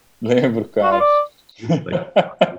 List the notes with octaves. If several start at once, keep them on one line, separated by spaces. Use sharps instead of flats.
F#4
F4
D5